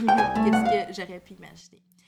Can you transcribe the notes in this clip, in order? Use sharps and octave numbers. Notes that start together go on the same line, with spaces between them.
G5
C2 G#5
A3
C2 F#5
F5